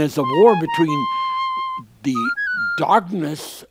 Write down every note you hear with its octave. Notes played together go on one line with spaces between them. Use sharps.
C6
A#5
G#5
A#5
C6
D#6
F6
G#6
F#6
F6